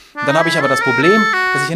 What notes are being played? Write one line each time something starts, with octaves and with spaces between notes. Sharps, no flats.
D4
D#4
E4
A4
A#4
A4
F#4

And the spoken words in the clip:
Und dann habe ich aber das Problem, dass ich ja